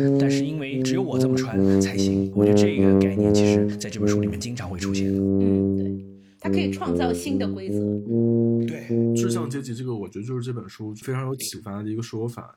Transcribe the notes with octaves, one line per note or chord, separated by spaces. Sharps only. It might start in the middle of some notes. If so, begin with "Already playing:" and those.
Already playing: C#3
C3
C3
G2
G2
G#2
G2
G#2
G#2
G2
G2
F2
G2
G#2
A#2
A#2